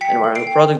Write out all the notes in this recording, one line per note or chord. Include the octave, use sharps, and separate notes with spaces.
G5 B6 C#7
A4
C7 D7
G5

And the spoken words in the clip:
environmental product